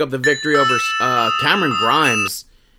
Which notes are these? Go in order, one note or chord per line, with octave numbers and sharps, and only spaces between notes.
A6
E6
E7
D#6
D#6
E7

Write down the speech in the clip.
up the victory over uh, Cameron Grimes